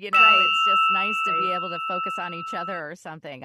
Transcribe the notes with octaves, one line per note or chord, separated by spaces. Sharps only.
E6 E7 F7